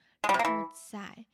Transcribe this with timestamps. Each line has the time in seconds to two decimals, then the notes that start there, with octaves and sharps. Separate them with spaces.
0.24 G#3
0.29 G3
0.34 C3
0.39 A#3
0.45 E3